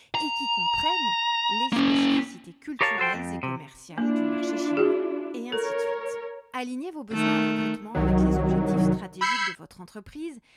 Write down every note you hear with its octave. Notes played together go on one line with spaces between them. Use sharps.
A#5
A#3 C#4
G4 A#4 C#5 F5 F#5 A5
F#4 A4 C5 G5
F2
C3
A#3 D4 E4 F4
F#4 G#4
A4 A#4 C#5
D#3 A3
C2 D#3 F#3
B5 E6 G6 G#6 C7 C#7